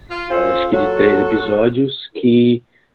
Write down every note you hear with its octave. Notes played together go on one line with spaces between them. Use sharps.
F4
C#4 F4 A4 C5
A#2 F#3 F#4 A4